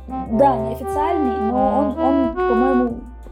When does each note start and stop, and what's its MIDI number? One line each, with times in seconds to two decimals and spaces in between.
0.11 0.23 60
0.29 0.77 48
0.82 1.51 67
1.52 1.89 56
1.96 2.29 64
2.35 2.83 66